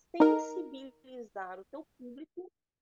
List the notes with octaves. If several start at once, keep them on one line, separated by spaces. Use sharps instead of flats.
D#4 A#4